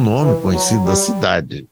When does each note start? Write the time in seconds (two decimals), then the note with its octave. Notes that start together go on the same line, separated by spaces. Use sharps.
0.22 E3
0.54 F#3
0.85 G3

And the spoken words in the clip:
nome conhecido da cidade.